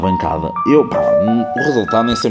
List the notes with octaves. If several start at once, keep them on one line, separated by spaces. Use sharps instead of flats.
A#5
F3
D6
D5
F#5
G#6
E6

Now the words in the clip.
bancada. Eu, pá, o resultado nem sei